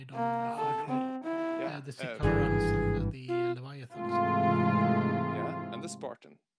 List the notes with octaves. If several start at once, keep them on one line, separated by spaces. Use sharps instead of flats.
A#3
A4
C4
E4
G#1 G2 E3 G#4
F4
G#2 C3 E3 G#3 A3 F4